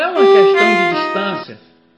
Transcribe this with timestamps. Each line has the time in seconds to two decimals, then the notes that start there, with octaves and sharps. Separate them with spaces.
0.16 G4
0.55 F4
0.94 D#4